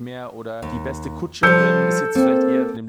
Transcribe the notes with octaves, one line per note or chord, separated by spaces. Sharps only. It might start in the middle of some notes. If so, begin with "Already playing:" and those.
D#2
F3 G3 A4 E6 G6 C#7
A#3 C4